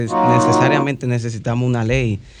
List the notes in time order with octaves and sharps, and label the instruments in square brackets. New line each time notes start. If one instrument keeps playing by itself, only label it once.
[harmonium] F#3 A#3 D#4 F4 F#4